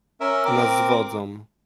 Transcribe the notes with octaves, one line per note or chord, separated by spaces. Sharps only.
C#4 A#4 E5
C4 A#4 D6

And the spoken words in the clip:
nas zwodzą,